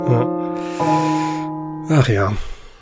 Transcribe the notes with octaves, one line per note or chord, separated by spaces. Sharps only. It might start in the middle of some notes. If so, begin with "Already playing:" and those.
Already playing: F3 D#4 G#4 C#5
D#3 B4 D#5 G#5 B5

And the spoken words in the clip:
Ja. Ach ja.